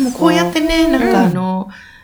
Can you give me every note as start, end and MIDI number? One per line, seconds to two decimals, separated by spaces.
0.20 0.47 53
0.62 0.95 64
0.99 1.24 58